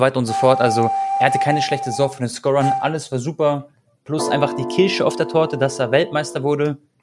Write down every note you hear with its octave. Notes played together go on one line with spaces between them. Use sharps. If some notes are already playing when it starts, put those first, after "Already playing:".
G5
G5
A3 B3 D4 F4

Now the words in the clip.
weiter und so fort. Also er hatte keine schlechte Saison von den Scorern, alles war super, plus einfach die Kirsche auf der Torte, dass er Weltmeister wurde.